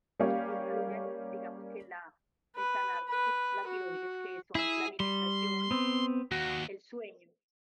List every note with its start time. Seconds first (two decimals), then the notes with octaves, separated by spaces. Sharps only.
0.19 G3 A#3 C#4 G4 C#5 F5
2.57 B4
3.09 B4
3.69 F#4
4.55 E4 G#4 E5
5.00 G3 C6
5.71 B3 C4
6.32 D#2 F#4